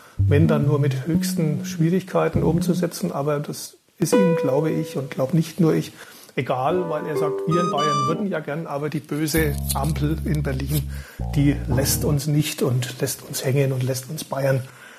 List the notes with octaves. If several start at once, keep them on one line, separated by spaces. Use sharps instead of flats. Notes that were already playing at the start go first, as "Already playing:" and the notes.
G2
A3 C4
C3
F#3
D2 C#3 F3 C4
F3 F#3
B4
D4 B4
G4
G3 G#3 D#6
D6 F#7
A#3 D4 G4
C#2
A#1
C#2 G#2 B2 D#3